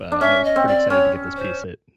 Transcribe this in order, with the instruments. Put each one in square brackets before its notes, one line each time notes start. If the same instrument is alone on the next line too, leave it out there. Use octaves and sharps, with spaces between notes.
[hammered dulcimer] D4
[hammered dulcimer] C#4 [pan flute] E5
[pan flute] D#5
[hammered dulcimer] C4
[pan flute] D5
[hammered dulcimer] C#4 [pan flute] C#5
[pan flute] C5